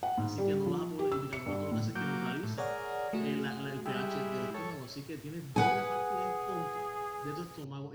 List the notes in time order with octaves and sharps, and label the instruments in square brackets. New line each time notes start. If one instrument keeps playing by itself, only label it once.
[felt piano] F#5
G#2
G3
F3
G4
E6
C#7
G2
A2
[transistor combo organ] F#3 A#3 D6 [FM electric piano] G6
[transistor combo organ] A2
[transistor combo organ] G#4 A#4 [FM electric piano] C#5 D5 F#5
[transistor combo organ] G#3 [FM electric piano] A3 F#4
[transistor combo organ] G3 G#3 E4 [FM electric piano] G5
[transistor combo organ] A4 C#5
[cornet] G#4 [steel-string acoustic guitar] B4 F#5 G#5